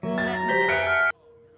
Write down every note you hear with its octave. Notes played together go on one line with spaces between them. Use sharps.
F#3 E5
A6
A#5
G4 C5 G6 B6 G7
G#4 B4 E5 F5 F#6 C#7 D7
F#5 G#5 A5 F6